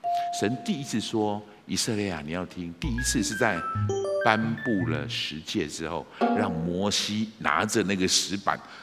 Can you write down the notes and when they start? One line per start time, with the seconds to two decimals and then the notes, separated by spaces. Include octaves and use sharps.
0.04 F5
2.84 A#1
2.98 G#6
3.17 D4
3.32 G6
3.56 E6
3.75 G#2
3.89 G4
4.04 D5
4.21 G6
4.43 D3
4.58 A6
4.81 A#2
6.21 A#3 B3 C#4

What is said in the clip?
神第一次说以色列啊，你要听，第一次是在颁布了十诫之后，让摩西拿着那个石板，